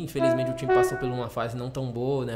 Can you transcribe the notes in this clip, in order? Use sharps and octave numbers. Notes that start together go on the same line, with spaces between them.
E4
F#4